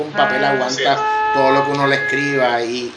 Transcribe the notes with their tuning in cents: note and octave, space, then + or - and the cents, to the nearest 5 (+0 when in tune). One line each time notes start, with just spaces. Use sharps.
G#3 +5
A4 -35
G#4 +15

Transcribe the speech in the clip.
un papel aguanta todo lo que uno le escriba y,